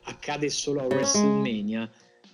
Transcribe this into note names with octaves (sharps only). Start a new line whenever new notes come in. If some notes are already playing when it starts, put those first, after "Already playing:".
C#3
C#4
G#3